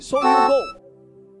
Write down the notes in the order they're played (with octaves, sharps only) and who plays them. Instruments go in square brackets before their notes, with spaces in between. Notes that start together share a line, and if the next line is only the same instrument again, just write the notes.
[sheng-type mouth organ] D6
C4 F#4 A4 E6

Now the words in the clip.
So you go.